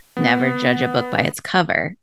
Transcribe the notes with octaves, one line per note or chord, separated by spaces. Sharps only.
B3